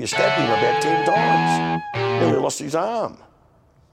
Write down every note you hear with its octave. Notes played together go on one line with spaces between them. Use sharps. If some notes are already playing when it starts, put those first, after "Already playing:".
A4 C#5 E5 F#5
G#5
E2
A#2 G4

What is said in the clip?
You stabbed him about 10 times. Nearly lost his arm.